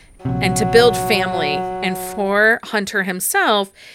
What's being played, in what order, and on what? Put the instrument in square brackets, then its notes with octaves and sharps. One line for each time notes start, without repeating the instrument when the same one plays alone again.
[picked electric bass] A#1 C3 [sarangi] F#3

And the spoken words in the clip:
and to build family. And for Hunter himself,